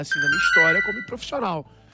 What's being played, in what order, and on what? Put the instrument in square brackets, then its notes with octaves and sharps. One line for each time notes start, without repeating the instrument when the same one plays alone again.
[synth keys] G6
G6
F6
F#6
B6